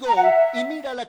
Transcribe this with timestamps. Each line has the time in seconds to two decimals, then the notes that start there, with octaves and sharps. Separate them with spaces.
0.07 A#5
0.15 F#5
0.23 E5